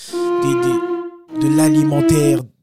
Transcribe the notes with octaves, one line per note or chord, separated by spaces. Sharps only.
F4
D#4
E4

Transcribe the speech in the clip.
des, des de l'alimentaire.